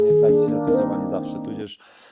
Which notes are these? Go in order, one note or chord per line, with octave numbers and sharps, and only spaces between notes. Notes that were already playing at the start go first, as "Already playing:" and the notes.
Already playing: G#4
D#3
A#3 D4
A#3 D4
C4 D#4 A#4
C5